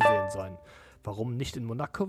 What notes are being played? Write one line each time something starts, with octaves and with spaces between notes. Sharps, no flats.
D5 A5